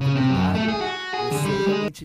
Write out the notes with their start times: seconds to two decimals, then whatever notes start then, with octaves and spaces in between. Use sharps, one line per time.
0.01 C#3
0.15 C3
0.30 F#2
0.55 A3
0.68 G#4
0.81 F#4
1.14 G#4
1.32 D3
1.45 G3
1.67 G#3